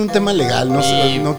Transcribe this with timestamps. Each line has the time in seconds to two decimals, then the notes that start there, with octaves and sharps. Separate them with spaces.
0.08 E3 F5
0.39 G2 F#5
0.69 G2 F5
1.00 G3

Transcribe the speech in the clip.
un tema legal. No, Y- no